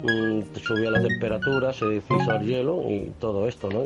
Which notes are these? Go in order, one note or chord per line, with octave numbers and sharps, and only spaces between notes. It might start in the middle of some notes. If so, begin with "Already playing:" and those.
Already playing: D#3
G#6
F6
G#6
F6
A#2 F#3 G#6
A#6
F#6
F6
D#6
C#3 F#3 C6
G#5
F#5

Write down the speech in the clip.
subió la temperatura, se deshizo el hielo y todo esto, ¿no?